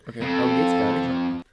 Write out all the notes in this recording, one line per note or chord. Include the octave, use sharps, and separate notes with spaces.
F2 A4